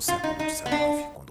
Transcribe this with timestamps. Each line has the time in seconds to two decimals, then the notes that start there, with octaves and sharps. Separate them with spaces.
0.08 F4
0.24 D#4
0.39 D#4
0.66 B3
0.72 D4